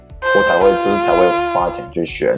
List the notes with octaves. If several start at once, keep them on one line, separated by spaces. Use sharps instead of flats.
C5
F4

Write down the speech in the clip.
我才会就是才会花钱去学。